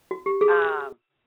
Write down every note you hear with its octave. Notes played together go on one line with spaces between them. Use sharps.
F#4
G4
G#4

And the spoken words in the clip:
Um,